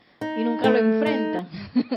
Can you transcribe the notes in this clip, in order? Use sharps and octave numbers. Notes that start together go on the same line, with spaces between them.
D#4
A3
D#4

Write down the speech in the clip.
y nunca lo enfrentan.